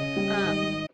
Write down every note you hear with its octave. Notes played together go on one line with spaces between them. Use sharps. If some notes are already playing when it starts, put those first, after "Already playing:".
Already playing: C#3 D#5
G3
G#1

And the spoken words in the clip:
Um,